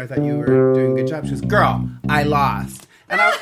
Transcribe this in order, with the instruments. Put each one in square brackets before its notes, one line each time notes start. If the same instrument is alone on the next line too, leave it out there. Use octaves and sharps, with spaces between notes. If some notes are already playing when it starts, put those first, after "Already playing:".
[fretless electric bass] D3
C3
C#2
B1
C2